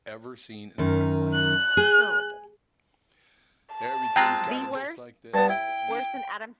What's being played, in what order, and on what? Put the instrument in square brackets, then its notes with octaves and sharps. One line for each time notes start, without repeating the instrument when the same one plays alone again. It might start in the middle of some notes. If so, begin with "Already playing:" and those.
[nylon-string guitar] F#2 D#3
[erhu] F#6
[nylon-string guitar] G#4
[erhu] A5
[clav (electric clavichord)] G#3 C4 F4 [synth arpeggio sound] G5 A#5 F#6
[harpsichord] G2 B3 [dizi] A5
[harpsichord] E4 [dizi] G5